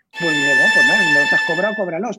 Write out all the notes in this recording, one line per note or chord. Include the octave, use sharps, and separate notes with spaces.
A5 A6